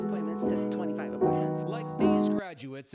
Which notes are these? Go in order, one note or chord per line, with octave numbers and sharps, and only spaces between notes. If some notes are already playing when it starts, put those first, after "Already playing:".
Already playing: E3 G#3 B3 F#4 A4
B2 G#3 B3 D#4
D#3 F#3 B3 D#4 F#4
B2 G#3 D#4 F#4